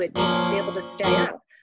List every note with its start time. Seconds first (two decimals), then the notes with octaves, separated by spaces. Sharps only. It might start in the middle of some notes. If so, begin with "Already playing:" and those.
0.16 A#2 F3 A#3 C#4
1.03 A#2 F3 A#3 C#4